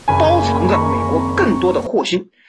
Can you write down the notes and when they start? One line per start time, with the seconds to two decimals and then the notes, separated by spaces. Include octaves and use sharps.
0.08 F#1 G#5 B5
0.41 A#3
0.68 B5
0.73 D#3 A#5 C#6
1.06 F2
1.38 F2 A#5 C#6
1.71 A#3